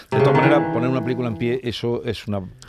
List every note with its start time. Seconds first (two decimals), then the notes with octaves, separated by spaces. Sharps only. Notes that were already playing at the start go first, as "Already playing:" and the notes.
0.12 C3
0.20 C#3
0.27 D3
0.35 D#3
0.43 E3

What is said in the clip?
De todas maneras, poner una película en pie, eso es una,